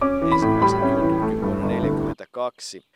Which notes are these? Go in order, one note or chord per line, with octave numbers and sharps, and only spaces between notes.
C#4 D6
E3
B5
A2
G3 B5
C#4
E3
A3
G2
G1
D3